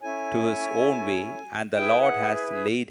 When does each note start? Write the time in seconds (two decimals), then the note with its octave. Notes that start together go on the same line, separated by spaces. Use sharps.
0.01 C#4 E4 A4 C#5 G#5
1.75 E4 G#4 B4 G5
2.04 F#5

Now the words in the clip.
to his own way, and the Lord has laid